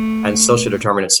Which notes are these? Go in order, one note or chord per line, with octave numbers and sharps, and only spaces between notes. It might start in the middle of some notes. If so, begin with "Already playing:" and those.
Already playing: A3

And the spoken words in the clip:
and social determinants